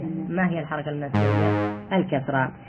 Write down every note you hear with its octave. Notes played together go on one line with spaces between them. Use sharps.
G#2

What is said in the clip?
ما هي الحركة المناسبة للياء؟ الكسرة.